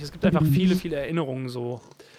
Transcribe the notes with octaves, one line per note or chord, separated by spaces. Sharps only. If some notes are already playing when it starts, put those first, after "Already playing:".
G3
F3
D#3
C#3
F#3